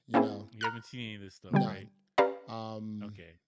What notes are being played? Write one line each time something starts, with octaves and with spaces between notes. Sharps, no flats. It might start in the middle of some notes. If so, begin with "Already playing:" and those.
A#3 C4 C#4 E4 G#4
A#5 F6 F#6
D3 G3 G5
C#4 G4 B4 D5 F5 A#5